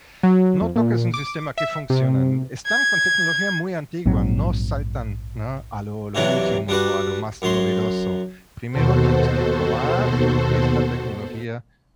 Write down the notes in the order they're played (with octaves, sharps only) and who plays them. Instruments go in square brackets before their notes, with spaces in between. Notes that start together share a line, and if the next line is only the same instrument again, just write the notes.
[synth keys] F#3
F2
A#2
D6
E5
C3
[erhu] G#6
[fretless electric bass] A#1 G#2 F#3 C4
[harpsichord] G2 C3 E3 F#3 D4 E4
G3 D4 F#4 B4
F#2 F#3 C6
[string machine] D#2 B2 F#4 A4 C5